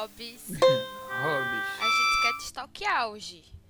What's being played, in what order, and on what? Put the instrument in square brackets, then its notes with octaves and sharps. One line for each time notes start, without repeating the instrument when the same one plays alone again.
[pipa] C5
[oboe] G4
[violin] D6 [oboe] E6